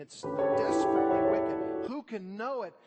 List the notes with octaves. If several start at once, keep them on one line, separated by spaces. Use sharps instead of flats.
D3 A3 C#4 G4 B4
A4 C#5
G4 B4
E4 G4
E4 G4
D5 F#5
C#5 E5
A4 C#5
F#4